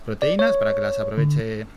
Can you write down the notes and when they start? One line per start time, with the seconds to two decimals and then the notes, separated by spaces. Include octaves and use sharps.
0.22 D5
0.39 C#5
1.18 D3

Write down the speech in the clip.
proteínas, para que las aproveche